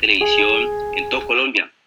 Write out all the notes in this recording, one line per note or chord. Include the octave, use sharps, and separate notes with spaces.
G#4